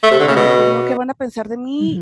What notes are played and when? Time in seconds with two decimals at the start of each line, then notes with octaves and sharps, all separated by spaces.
0.03 A3
0.11 C3
0.19 D3
0.27 C#3
0.36 B2